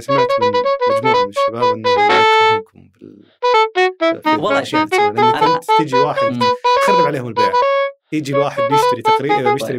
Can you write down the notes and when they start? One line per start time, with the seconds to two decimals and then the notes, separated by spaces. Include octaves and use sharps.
0.10 C#5
0.18 B4
0.29 C#5
0.42 B4
0.54 B4
0.65 C#5
0.81 B4
0.89 C#5
1.04 A4
1.13 B4
1.38 C#5
1.62 B4
1.86 B4
1.98 G#4
2.10 C#4 F#4 A4
3.44 B4
3.54 A4
3.77 F#4
4.02 E4
4.26 D#4
4.50 C#4
4.74 D#4
4.92 F#4
4.98 G#4
5.18 G#4
5.22 A4
5.41 A4
5.46 B4
5.70 A4
5.94 B4
6.18 C#5
6.41 B4
6.66 B4
6.77 C#5
6.88 B4
7.38 B4
7.54 B4
7.62 C#5
8.34 C#5
8.58 C#5
8.72 A4
8.82 B4
9.06 A4
9.30 G#4
9.46 G#4